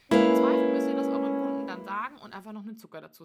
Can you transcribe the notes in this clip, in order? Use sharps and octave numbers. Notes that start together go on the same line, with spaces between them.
G#3 A#3 C#4 E4 B4 F5